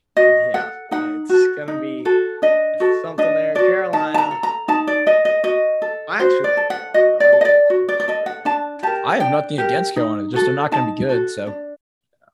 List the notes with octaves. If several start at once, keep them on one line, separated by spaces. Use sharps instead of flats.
F#4 D#5
A4 F#5
D#4 F#5
F#4 A4
D#4
F#4 A4
D4 D#5
F#4 A4
D4 D#5
F#4 A4 D5
D#4 A5
A5
A#5
A4
A#5
D#4 A5
D5
A4 D#5
D#5
F#4 D#5
A4
F#4 C5
D5
A4
F#5
F#4 D#5
D5
A4
D#5
D5
F#4
D5
D5
A4 D#5
F#5
D4 A5
G4 A#4 A5
D4 G5
G4 A#4
D#4
F#4 A4
D#4 A5
F#4 A4
D4